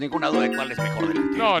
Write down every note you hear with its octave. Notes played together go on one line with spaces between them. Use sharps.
D#4
A#3 E4 F#4 G#4 C5 F#5
F#6 G#6 A#6 E7 F7
D#3 D5 B5 F6 A#6 C#7
D#4 E4
C#4 D4 G4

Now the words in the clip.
ninguna duda de cuál es mejor delantero. No,